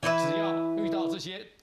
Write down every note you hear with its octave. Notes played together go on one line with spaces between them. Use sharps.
E3 E4 B4 E5